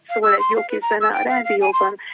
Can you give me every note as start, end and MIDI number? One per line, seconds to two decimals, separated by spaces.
0.10 0.18 77
0.23 0.37 88
0.39 0.53 84
0.56 0.67 77
0.69 0.78 71
0.82 0.95 82
1.01 1.08 88
1.13 1.24 79
1.30 1.42 77
1.45 1.55 77
1.61 1.70 80
1.73 1.86 84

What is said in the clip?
szól egy jó kis zene a rádióban,